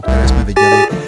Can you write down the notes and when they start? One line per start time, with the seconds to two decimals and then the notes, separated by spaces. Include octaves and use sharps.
0.08 C2
0.56 G4 G#5 A6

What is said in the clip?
které jsme viděli